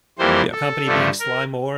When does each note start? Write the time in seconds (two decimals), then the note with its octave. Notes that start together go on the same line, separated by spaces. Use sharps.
0.18 F2 E3 G3 A#3 C5
0.52 A4
0.86 G2 D3 F3 A3
1.20 A#4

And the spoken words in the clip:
yeah, company being Sly Moore